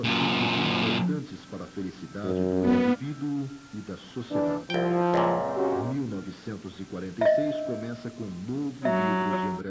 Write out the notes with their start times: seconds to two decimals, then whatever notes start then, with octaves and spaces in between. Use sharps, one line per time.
0.04 F#2 A#2
2.24 F#2
2.61 B3
4.30 E3 D4
4.70 C2 F3 G5
5.14 C#2 F#2 A#2
5.56 C#4 F#4 G4
7.21 D#5 E5
8.85 F#3 E5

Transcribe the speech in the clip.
assuntos importantes para a felicidade do indivíduo e da sociedade. 1946 começa com um novo livro de André